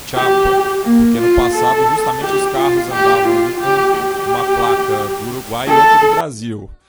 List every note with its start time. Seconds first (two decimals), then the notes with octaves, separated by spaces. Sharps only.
0.15 G4
0.84 A#3
1.18 F4
1.54 A4
2.22 G4
2.57 F4
2.91 G4
3.26 F4
3.60 G4
3.95 G4
5.67 A4